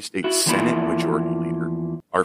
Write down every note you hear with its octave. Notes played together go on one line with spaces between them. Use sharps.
E4 F#4
E2 F3 A#3 E4 A#5 B5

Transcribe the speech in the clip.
State Senate Majority Leader are